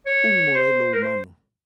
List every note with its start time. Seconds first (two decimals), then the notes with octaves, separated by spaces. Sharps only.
0.06 C#5
0.55 C5
0.93 A#4
1.02 C5